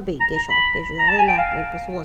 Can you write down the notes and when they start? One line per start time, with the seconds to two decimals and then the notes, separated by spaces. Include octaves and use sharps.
0.21 A#5
0.36 A#5
0.50 B5
0.99 A#5
1.08 A5
1.18 G#5
1.28 G5
1.38 F5